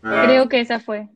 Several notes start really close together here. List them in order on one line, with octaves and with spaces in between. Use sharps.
A2 C#3 G#3 E3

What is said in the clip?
Creo que esa fue.